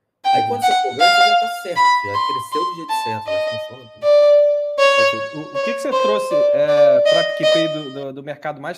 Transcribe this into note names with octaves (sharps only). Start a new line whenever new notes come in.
G5
F#5
F5
B5
C6
C6
A5
D#5
D5
C#5
C#5
C5
D5
D5
D#5
D#5